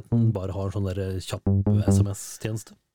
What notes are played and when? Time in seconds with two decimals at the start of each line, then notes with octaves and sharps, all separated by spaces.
0.12 A#2
1.47 G2
1.67 G#2
1.88 G2